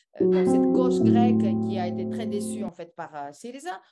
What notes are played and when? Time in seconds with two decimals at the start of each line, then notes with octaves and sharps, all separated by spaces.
0.20 F#3
0.47 C4
0.74 F#3
1.00 A2